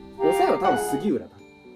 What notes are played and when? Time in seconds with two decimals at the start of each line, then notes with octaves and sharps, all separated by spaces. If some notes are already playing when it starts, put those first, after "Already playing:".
0.18 G4 F5 A#5
0.65 G#4 F#5